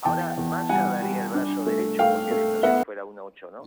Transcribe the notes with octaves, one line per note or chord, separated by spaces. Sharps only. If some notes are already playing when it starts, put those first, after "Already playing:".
E2 G5 A5
E2
G3 F#5 G#5
G3
D4
A3
A3 F5 G5
A3
B3 E5 F#5